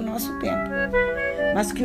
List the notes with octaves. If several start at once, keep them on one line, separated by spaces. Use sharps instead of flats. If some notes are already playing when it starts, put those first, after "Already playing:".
Already playing: A3
C#4
C#4 E5
C#5
E3
B4
E3
C#5
C#4 D5